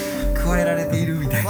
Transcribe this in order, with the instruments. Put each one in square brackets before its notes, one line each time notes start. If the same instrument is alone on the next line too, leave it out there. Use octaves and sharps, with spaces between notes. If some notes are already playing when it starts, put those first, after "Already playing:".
Already playing: [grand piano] C3 G3 D4
C3
G3
D4
C3
G3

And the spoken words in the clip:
加えられているみたいな。